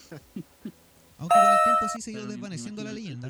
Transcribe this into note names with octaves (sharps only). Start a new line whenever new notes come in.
D#5 F5 E6